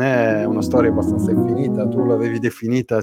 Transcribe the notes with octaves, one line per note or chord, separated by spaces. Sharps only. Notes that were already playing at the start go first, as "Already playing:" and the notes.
C#4
D#3 D#4
F4
B3 D#4
F2
C#4 D#4
F2
G#2
F#3
D#4
B2 F4
B2 F#4
G#3
A#2
C#4 F#4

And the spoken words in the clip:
è una storia abbastanza infinita, tu l'avevi definita,